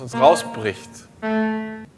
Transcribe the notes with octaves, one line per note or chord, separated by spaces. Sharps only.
A#3
A3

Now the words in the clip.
uns rausbricht.